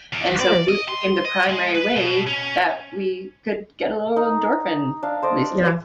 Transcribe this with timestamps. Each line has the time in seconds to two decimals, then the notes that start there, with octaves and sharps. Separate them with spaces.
0.13 E2
0.40 D5
0.68 D#5
0.89 C6
1.25 D#5
1.49 G#3
1.75 B4
1.97 B2
2.27 C#4
4.16 D#4
5.03 D4 F5
5.22 C5 D5 D#5